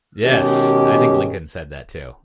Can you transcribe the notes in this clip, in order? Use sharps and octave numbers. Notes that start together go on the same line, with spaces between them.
B2 D#3 G#3 C#4 G4